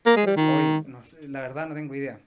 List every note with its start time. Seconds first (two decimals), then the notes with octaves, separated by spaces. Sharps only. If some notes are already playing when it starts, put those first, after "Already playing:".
0.06 A#3
0.16 G#3
0.27 G3
0.37 D#3